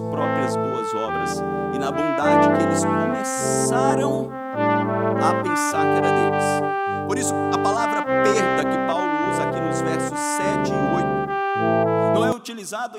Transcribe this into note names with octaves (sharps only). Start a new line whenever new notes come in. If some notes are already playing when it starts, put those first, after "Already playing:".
Already playing: A2 E3 A3
C4
A4
E2 D3 G3 G4
G4
E4
G2 E3 A3 D4
C4
A3
C4
C2 C3 A3
C4
C4
A2 G3 D4
A3
C4
D4
G2 D3 G3 G4
G4
G4
G4
G2 D3 G3
G4
D4
C2 C3 G3 C4
C4
C4
D4
C2 C3 E3
C4
D4
D2 C3 G3
G4
G4
A2 E3 A3
E4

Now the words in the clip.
próprias boas obras e na bondade que eles começaram a pensar que era deles. Por isso, a palavra perda que Paulo usa aqui nos versos 7 e 8 não é utilizada